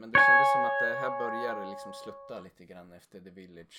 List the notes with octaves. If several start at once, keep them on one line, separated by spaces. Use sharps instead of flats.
C#5 G#5